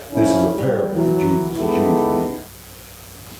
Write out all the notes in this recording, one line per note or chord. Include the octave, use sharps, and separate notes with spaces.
C2 F2 D#3 C#4 E4
G3
E3 F#3
G#3 B3 D#4 E4 G4 A4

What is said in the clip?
this is a parable that Jesus is using here.